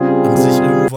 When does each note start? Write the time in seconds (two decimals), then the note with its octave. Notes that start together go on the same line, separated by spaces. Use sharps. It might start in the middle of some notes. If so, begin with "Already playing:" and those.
Already playing: C#3 G3 C4 F4 G#4
0.35 C3